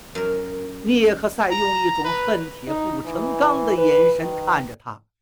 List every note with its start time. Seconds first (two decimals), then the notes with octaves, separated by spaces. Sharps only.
0.15 F#2 A#4
1.51 A#5
2.04 B4
2.68 D#4
3.06 E3
3.78 B4
4.20 D#3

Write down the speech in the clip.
聂克赛用一种恨铁不成钢的眼神看着他，